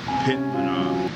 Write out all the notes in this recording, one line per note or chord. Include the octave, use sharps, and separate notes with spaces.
C3 G#5
C#4
F4
F#3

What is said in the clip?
Pittman, uh,